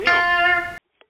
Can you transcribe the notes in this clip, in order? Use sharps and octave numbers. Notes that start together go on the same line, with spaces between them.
F4